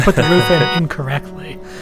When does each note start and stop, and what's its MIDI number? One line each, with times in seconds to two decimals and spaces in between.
0.22 0.79 66
0.22 0.79 71
0.22 0.79 78
0.22 0.79 82
0.22 0.79 87